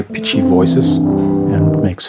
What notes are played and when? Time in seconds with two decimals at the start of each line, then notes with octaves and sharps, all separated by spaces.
0.10 A3
0.33 C4
0.58 E3
0.81 G2
1.05 G3
1.29 B3
1.53 D#3